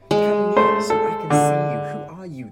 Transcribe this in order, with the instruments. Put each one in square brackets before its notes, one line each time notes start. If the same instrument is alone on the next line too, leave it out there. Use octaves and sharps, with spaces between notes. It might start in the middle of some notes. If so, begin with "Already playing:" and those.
[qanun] G#3
[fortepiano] A3 C5
A4
D3